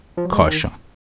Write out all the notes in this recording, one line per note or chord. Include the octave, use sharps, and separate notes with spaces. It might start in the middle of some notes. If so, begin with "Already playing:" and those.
F3
F#3
G#3
D#3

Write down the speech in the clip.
کاشان.